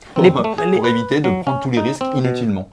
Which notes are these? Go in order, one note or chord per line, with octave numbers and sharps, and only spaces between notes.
C4
A3
G#4
B4
F#3
C#4
D#4
C4
B2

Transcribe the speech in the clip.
Pour, éviter de prendre tous les risques inutilement.